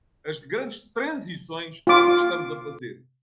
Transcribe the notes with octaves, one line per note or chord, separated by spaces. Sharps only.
F4 D6